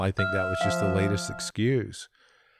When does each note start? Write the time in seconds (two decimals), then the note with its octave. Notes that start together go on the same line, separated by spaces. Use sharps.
0.19 E5 F6
0.61 F3 F5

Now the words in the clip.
I think that was just the latest excuse.